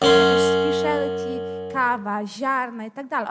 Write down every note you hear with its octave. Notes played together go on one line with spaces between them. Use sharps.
F#2 C#4 C6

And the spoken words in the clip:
jakaś speciality kawa, ziarna i tak dalej.